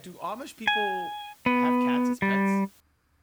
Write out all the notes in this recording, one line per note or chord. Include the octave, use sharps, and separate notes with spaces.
G#5
B3
G3